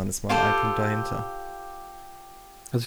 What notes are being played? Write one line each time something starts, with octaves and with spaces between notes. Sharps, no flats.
F4 G4 A4 C5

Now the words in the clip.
Dann ist man einen Punkt dahinter. Also ich